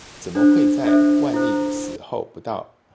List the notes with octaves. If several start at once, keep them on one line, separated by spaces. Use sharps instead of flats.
D4 A4 C5
D4 A4 C5 E5
E4 A4 C5